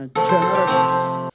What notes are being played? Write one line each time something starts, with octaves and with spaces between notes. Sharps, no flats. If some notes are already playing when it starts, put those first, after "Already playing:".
C3 F3 A3 A4
C5
A4
G4
C3 F3 A3 C4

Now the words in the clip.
a generous manner,